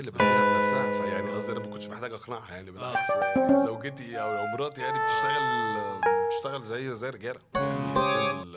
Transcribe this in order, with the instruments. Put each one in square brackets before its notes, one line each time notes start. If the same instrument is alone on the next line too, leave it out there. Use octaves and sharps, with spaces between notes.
[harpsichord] G#2 [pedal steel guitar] B4
[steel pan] G5
D5
G5
C4
C#4
[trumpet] F5
A4
[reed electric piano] A#4 G#5
[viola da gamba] C#3 G#3 [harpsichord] C#5 F#5
[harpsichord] G4 C5 [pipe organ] C#5 D6 D#6